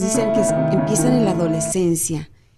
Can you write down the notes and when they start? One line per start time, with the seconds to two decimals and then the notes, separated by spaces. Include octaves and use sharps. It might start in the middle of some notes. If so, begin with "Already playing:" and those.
Already playing: A3
0.14 C#3
0.21 E4
0.36 C#3
0.49 D#3
0.57 C3
0.78 C#3 C#4
0.98 D#3
1.06 A3
1.20 E3
1.34 E4
1.41 E3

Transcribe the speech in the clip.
dicen que es- empiezan en la adolescencia.